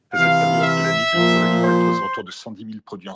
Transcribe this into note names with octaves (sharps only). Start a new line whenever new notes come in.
C3 E3 F5
E5
A#2 F3
C5